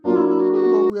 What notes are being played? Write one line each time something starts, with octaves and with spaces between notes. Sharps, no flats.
F#3 A#3 D4 F4
E4
E4
F#4
G#4
F#4